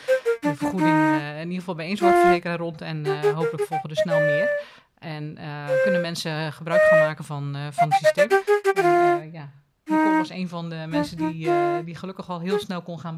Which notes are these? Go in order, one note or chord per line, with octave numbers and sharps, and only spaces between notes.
C5
A#4
D4
D4
D#4
F4
G4
G#4
A#4
G#4
G5
D#5
D5
C5
D#5
F5
G5
D#5
D5
G4
G#4
G4
G4
F4
D#4
D4
D#4
F4
G#4